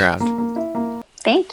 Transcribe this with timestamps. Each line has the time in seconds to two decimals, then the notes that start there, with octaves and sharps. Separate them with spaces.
0.20 A#3
0.38 A#3
0.56 E4
0.75 A#3